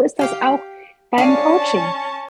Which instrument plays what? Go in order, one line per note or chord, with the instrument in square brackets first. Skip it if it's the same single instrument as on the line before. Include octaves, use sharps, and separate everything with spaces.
[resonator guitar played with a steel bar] G4 F5 G5
[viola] C#4 A5 [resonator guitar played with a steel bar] D4 F5 G#5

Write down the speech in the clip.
ist das auch beim Coaching.